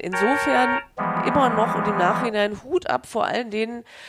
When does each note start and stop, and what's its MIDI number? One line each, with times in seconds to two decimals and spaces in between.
0.13 0.78 70
0.13 0.78 73
0.13 0.78 79
0.13 0.78 81
0.13 0.78 82
0.98 2.25 52
0.98 2.25 53
0.98 2.25 55
0.98 2.25 56
0.98 2.25 59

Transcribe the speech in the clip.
Insofern immer noch und im Nachhinein Hut ab vor allen den